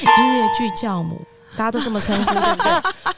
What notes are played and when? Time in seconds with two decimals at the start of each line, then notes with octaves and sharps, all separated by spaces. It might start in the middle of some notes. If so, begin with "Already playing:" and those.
0.06 A#4 A5 C6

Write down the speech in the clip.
音乐剧教母，大家都这么称呼，对不 对？